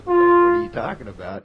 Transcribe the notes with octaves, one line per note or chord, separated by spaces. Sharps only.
F4